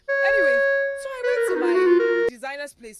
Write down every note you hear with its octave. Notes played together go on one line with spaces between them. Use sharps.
C#5
B4
A#4
F#4
D#4
F4
F#4
F4
A#4